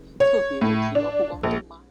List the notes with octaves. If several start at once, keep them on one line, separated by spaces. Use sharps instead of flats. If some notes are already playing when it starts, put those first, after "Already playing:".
C#5
A2
D4
A#1